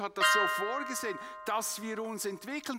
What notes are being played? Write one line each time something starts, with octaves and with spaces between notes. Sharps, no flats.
D#5 C6 F6 G6 A#6